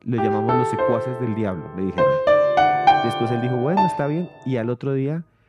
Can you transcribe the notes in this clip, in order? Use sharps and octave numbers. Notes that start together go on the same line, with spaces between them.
G4
A4
C5
C5
D5
F#5
G5
A5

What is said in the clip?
Le llamamos los secuaces del diablo, le dijeron. Después él dijo, bueno, está bien. Y al otro día